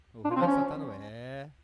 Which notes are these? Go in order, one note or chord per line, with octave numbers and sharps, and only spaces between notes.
D4
F4
C4
F3
C#4